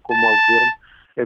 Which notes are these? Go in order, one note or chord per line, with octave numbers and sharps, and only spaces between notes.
A5